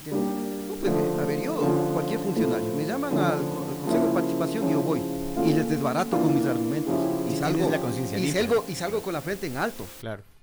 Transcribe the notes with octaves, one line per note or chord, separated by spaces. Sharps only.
G3 A#3 D4 G4
D3 F3 A3
D3 F3 C#4 F4
A2 F3 A3
D3 F3 C#4
C#3 F3 A#3 C#4 E4
C#3 F3 C#4 E4
A#2 A3 C#4 F4
E3 A#3 D4 F4
C#3 F3 C#4 E4 G4
F3 C#4 G4